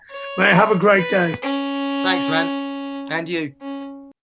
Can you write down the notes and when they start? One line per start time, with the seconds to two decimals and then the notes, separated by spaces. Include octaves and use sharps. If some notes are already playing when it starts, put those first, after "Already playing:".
0.10 C#5
0.98 B4
1.42 C#4
3.62 C#4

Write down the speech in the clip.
mate. Have a great day. Thanks, man, and you.